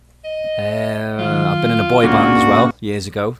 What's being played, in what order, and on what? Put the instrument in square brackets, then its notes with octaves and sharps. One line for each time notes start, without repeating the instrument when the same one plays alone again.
[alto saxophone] D#5
[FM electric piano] D#3 F#3 [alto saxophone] F4
[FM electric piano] C#2 A2 [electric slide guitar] C#3 A#3 [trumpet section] D4 F#4